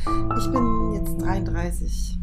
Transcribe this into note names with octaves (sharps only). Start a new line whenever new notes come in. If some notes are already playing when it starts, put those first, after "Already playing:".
A2 D6
E6
E3
C6
E3
A2